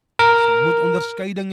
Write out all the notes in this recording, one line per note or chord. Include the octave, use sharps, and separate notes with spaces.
A#4